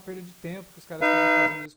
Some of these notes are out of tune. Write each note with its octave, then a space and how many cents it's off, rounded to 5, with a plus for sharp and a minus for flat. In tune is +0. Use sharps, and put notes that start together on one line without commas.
D#4 -5 B4 +0 F5 -40